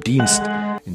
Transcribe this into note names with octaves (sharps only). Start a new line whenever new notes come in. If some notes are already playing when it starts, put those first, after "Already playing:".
G#3 F#5
G#3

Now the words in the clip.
Dienst, in